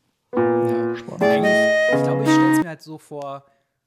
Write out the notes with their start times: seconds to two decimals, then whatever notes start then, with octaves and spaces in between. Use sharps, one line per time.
0.33 A#2 B3
1.21 A2 G#4 D5
1.43 D#5
1.88 C#3 B3
2.26 D#4